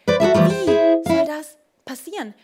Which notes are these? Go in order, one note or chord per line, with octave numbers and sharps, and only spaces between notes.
B4 C5 D5
F#4 G#4 A4 E5
E3 F3 G3 A3
C5 G5
E4 G#4 C5
E4 F5